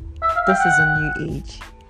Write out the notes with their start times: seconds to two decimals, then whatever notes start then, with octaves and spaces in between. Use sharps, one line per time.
0.23 E5
0.36 F5
0.48 G5
0.60 F#5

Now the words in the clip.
this is a new age